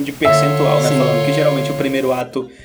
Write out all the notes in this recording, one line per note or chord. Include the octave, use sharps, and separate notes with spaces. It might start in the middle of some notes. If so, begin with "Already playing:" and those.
D3 F4 C#5 E5